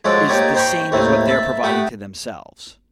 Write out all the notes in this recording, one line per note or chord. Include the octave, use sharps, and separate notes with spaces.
F3 G#3 C#4 F#4 A4 D5
A#3 D#4 G4 C#5 D5 D#6
C5 G5 A#5 B5 C#6
D#2 A2 A3 A#3 C4
E5 A5 B5
A3 G4 F#5 B5 D#6